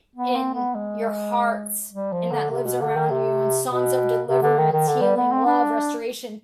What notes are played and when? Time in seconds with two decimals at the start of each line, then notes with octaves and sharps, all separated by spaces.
0.16 B3
0.35 C4
0.55 B3
0.75 G#3
1.93 G3
2.12 F3
2.31 D3
2.51 C3
2.66 B2
2.81 D3
2.96 D#3
3.11 C3
3.69 B2
4.28 C3
4.42 D3
4.58 D#3
4.72 D#3
4.88 D3
5.01 G3
5.17 B3
5.32 C4
5.46 D4